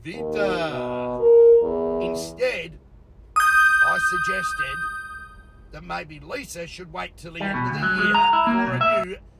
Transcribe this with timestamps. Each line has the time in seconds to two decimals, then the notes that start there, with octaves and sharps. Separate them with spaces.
0.13 D#2
0.68 B2
1.20 A#4
1.62 E2
3.36 D#6 G6
7.40 G3
7.54 B2
7.70 D2
7.83 F#3
7.99 G#3
8.14 A#5
8.33 E4
8.47 A#3
8.67 B2
8.81 E5